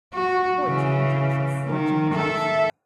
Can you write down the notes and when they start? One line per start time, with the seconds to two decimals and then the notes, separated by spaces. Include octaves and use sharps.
0.14 F#4
0.64 C#3 E3
1.67 D#3
2.14 A4 E5